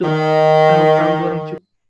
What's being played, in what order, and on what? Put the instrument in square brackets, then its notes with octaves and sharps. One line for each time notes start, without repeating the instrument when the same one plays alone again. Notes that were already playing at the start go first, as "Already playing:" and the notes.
[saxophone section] D#3